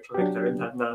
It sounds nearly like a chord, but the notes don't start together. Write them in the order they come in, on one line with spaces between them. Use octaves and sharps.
G4 F#3 D4